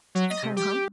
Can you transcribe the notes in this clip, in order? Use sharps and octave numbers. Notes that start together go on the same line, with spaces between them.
F#3
D#5
C3
G4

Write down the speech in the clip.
Ga je gang.